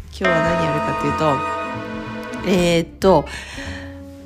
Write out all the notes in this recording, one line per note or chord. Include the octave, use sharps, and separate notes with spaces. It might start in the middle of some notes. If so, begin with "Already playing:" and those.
A3 C4 D#4 B4 E5 A#5 D#6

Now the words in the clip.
今日は何やるかっていうと、えー、っと、